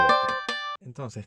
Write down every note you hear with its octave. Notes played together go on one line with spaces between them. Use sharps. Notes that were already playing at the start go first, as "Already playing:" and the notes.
Already playing: C5 G5
D5
D5
D5